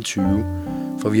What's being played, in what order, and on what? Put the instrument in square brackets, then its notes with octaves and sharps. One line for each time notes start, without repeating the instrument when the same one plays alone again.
[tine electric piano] C4
[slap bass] F2 [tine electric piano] D4
[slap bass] E3 G3 [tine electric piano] C4